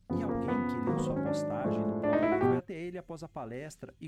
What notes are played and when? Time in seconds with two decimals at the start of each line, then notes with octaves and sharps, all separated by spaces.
0.10 F#2 C#3 F3 B3
0.29 A#3
0.48 B3
0.87 G#2 D#3 F#3 A#3
0.97 B3
1.06 C4
1.16 C#4
1.26 D4
1.64 A2 F3 G#3
2.03 D4
2.13 D#4
2.23 E4
2.32 F#4
2.41 B2 G4